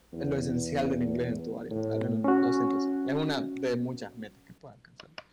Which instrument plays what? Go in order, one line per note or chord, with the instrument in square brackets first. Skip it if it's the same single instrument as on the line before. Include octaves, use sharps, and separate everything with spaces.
[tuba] E2
A2
[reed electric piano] C#4 F#4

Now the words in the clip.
lo esencial del inglés en tu área. Al menos lo siento así. Es una de muchas metas que puedas alcanzar.